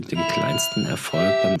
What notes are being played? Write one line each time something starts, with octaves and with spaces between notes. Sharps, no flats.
E4 F7
F6
G4 E5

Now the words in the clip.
den kleinsten Erfolg dann